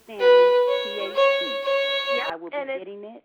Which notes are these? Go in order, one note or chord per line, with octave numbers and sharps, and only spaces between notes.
B4
C#5
C#5
C#5